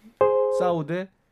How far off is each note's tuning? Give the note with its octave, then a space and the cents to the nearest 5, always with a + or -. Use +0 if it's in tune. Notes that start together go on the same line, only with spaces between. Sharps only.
G#4 +0 C5 +0